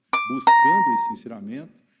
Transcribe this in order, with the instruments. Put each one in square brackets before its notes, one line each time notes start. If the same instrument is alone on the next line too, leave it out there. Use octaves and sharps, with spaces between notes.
[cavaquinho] D6
A#5